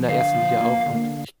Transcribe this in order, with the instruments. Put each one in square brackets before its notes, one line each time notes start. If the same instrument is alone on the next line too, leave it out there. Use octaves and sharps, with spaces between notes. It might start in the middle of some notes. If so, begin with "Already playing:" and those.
Already playing: [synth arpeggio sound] F3
[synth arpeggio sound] D3 [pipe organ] F5
[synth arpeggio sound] F3
A#3
D3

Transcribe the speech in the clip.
der ersten Liga auch. Und ich